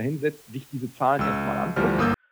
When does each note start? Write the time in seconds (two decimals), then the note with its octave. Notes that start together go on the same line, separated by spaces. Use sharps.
1.19 C#2 E6
1.76 D2 E3 F3 G3 F6
1.98 G1 A#3 D#6 E6 G6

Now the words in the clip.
hinsetzt, sich diese Zahlen erstmal anguckt